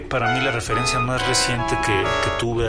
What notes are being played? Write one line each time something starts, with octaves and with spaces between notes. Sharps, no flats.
E4 A4 F5 F#5
B3 G#4 A4 E5 D#6
C4 C#4 E4 B4 C5 F#5
E4 C#5 G#5
D4 G#4 A#4 C#5 D5 E5